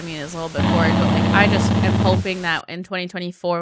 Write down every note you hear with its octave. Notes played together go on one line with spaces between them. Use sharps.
F#2 A2